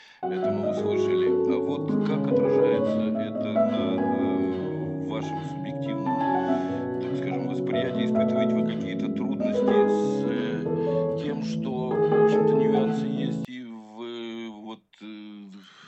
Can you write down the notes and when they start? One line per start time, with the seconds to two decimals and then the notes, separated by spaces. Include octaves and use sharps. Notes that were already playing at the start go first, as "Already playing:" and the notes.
0.23 F#3 F#5
0.43 G#2 E5
0.63 G#2 D#5
0.77 G#4
0.85 E4
0.92 F#4
1.05 F#3 F#4
1.26 C#4 A4
1.47 C#4
1.68 D#3
1.89 G#3
2.09 C#3
2.31 G#3 B4
2.45 G#4
2.51 D#4
2.59 B4
2.73 A2 C#5
2.86 D#5
2.94 A2
3.14 A2 E5
3.35 A2 D#5
3.56 B3 E5
3.77 F#2
3.98 B3 G#5
4.19 F#2
4.40 F#3
4.61 D#3
4.81 F#2
5.02 D#3
5.23 E4 G#5
5.43 C#3
5.65 C#3
5.86 E4
6.06 C#4 A5
6.21 G#5
6.27 F#3
6.35 F#5
6.48 C#4 E5
6.68 B2
6.90 F#3
7.10 C#3
7.31 B3 F#5
7.52 F#3
7.73 B2 E5
7.95 A3
8.15 B2 E5
8.36 A3 E5
8.57 E3
8.78 F#2
8.99 G#3
9.20 G#3
9.40 G#3 D#5
9.54 B4
9.62 G#3
9.68 G#4
9.82 D#4
10.03 C#3
10.24 B3
10.45 E2
10.65 E2 A4
10.86 E2 C#5
11.08 E2
11.27 A3
11.49 E2
11.70 E2
11.91 D#3 G#4
12.11 A3 G#4
12.32 D#3 A4
12.53 A3
12.74 E3 F#5
12.95 C#3
13.16 E3